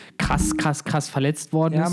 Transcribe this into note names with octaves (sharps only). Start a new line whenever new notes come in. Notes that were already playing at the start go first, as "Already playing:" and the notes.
D4
F#3
D#4